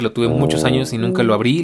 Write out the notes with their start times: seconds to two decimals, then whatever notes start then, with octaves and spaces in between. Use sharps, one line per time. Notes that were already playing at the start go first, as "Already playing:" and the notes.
0.24 D#2
1.00 F#3